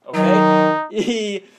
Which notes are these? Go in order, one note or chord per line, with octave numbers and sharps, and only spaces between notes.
D#3 F#3 D#4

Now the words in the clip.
¿Ok? Y